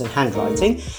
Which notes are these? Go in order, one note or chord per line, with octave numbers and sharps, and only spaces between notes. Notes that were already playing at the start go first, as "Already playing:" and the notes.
A3 D#4 A#4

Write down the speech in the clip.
and handwriting.